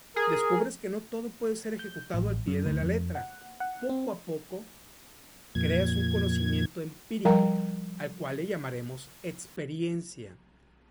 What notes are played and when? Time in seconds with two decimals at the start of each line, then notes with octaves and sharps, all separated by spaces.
0.16 G#4 A#4
1.79 G6
2.14 A1
2.47 F#2
2.66 D2
2.81 F2
3.15 F#5
3.60 F#5
3.89 C4
5.55 F2 A#2 G#6
7.25 F3 G3 A#4 G5 A#5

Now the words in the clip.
descubres que no todo puede ser ejecutado al pie de la letra. Poco a poco creas un conocimiento empírico, al cual le llamaremos experiencia.